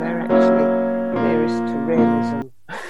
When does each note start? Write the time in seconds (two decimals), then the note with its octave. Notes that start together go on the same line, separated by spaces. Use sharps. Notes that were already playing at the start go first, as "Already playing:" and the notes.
Already playing: F#3 A#3 C#4
0.29 F#3 A#3 C#4 E4
1.12 A#2 F3 A#3
1.94 A#2 F3 A#3